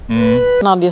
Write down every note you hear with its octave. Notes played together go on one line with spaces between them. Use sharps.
B4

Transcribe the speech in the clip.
Mm. Nadja